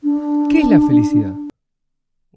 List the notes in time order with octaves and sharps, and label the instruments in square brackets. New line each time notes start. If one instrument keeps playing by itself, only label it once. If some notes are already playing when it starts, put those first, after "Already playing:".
[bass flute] D4